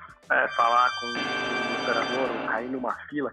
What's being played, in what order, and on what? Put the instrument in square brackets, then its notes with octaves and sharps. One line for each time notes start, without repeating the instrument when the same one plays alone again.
[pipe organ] D6 G6
[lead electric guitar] B2 D3